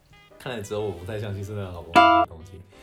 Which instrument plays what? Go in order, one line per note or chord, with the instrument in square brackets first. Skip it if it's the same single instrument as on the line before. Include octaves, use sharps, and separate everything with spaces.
[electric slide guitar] E4 [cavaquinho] F5 D6